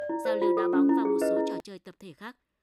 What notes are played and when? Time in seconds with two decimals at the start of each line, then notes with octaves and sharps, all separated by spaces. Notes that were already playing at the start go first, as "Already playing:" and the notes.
Already playing: D5
0.09 E4
0.25 C5
0.42 F4
0.57 A4
0.73 C#4
0.89 E4
1.05 G#4
1.21 B4 D#5
1.36 E4